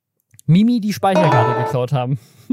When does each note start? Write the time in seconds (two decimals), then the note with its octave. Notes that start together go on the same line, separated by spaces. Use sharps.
1.15 D#4
1.24 G3
1.32 A4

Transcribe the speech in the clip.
Mimi die Speicherkarte geklaut haben.